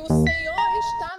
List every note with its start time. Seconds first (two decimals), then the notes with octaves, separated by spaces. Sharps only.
0.10 D#2
0.27 B6
0.58 A#5